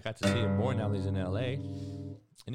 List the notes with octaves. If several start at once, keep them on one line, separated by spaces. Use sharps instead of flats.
G2 C#3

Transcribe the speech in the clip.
got to see him more now he's in LA. And